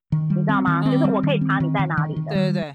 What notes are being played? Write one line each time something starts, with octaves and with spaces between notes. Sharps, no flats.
D#3
G3
C4
D#3
C4
G3
D#3
C4
D#3
D#3
D#3
D#3
G3